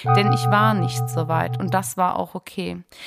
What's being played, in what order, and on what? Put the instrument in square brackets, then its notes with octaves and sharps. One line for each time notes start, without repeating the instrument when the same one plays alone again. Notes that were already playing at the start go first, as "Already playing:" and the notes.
[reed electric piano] B2 A4 F#5 G5 D#6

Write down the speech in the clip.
Denn ich war nicht so weit. Und das war auch okay.